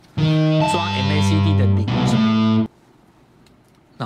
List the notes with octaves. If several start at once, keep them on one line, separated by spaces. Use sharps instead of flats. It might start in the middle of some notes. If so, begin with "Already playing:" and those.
D#3
G2 A5
C2 B2
A2